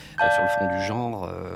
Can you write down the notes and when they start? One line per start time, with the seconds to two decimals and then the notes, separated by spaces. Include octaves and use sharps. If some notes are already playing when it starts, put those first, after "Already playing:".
0.18 D5 F5 A5 G6